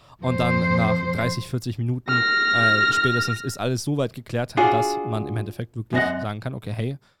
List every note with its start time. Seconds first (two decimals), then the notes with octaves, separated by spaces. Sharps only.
0.23 F2 C5
2.08 F6 A#6
4.57 D4 F4 F#4 G#4 C#5
5.93 F#2 C4 D4 D#5 F#5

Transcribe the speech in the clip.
Und dann nach 30, 40 Minuten äh, spätestens ist alles so weit geklärt, dass man im Endeffekt wirklich sagen kann, okay, hey,